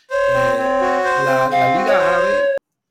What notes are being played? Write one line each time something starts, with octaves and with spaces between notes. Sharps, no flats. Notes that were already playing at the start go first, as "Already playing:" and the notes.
C5 C#5
C4
C4
F#4
C5
C4
C4 F5
F#4
C#5
C5